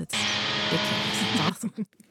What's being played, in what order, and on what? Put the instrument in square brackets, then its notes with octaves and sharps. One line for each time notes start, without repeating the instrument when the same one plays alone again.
[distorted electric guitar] A2 G#3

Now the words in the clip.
It's ridiculous. It's awesome.